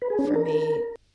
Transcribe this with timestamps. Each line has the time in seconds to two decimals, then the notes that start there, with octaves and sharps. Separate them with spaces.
0.02 B4
0.10 G#4
0.19 C#4
0.27 D4
0.36 A#4